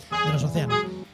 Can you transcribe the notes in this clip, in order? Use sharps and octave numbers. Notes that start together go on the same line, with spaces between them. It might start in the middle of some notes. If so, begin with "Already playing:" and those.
E2 G#4
E2
E3
G#3
F#3 G#4
F#3